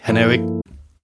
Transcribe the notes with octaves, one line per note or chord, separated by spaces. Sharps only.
G2 F3 A#3 E4 A4